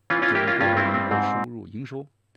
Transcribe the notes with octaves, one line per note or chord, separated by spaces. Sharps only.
E3 C#4 F4
C#4 F4
A#3 E4 G4
C#4 F4
G2 C#4 F4
C4 E4
G3
C4
G#2 C4